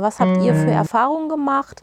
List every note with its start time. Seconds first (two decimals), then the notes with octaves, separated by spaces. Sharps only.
0.20 F#3
0.48 D#3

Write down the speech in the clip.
Was habt ihr für Erfahrungen gemacht?